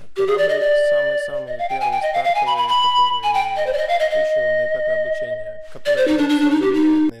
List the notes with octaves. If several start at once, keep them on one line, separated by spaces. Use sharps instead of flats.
G4
G#4
D5
D#5
D5
D#5
F5
G5
G#5
G5
D#5
F5
F5
G#5
B5
B5
B5
G#5
G5
D#5
C5
D5
D#5
F5
D#5
D#5
D5
C5
D#4
D4
D4
D4
D#4
G4
D#4